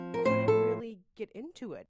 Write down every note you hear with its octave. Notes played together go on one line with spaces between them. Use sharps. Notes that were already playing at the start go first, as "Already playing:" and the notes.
Already playing: F3 C4
A#4
A2 C5
A4